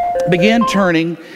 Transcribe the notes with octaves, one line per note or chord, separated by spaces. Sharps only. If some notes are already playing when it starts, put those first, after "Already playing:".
Already playing: F5
C5
C5
C6